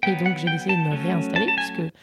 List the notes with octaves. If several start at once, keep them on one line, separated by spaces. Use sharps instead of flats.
F#3 B3 G5
F#5
G5
A5
F#3 A3 C#4
A5
A5
G#5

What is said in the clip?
Et donc, j'ai décidé de me réinstaller, puisque